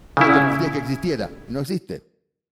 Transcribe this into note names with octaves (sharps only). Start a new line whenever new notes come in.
C#3 E4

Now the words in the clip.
si es, que, si es que existiera. No existe.